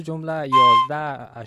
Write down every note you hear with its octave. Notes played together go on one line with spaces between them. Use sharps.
C6